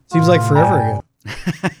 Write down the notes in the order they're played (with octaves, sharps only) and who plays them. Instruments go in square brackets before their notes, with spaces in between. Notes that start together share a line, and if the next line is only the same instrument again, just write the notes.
[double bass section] A2 C3 [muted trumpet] F4
[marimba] G2 D5 G#5 [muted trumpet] G5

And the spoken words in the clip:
Seems like forever ago.